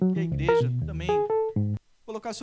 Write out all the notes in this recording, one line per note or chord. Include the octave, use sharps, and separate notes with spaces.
F#3
E3
C#2
A#4
B2
D#2
G#4
A4
G#2